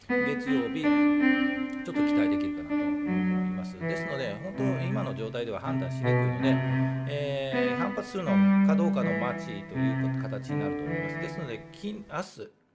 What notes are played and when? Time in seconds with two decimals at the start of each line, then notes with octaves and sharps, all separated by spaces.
0.10 B3
0.46 C4
0.83 D4
1.20 C4
1.95 D4
2.70 D4
3.06 F#3
3.81 E3
4.55 C3
5.66 C3
6.04 B2
6.40 C3
7.52 B3
8.26 G3
9.01 E3
9.75 C3
10.49 D3
10.86 E3